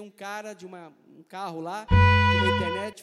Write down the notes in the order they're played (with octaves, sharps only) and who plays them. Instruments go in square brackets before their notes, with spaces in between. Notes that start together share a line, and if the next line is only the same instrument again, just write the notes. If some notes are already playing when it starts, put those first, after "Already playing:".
[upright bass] F#2 G#3 [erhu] B4